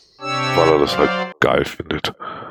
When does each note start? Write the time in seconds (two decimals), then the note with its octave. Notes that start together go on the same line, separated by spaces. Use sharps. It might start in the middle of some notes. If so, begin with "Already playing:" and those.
0.21 C3 D4 G4 C#5 E6
0.84 F#3 C5 D5 F5